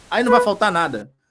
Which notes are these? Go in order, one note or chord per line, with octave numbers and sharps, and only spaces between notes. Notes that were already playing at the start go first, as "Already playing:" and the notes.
B4